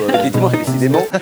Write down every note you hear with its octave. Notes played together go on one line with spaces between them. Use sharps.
F5
B2
D#4
C3
A4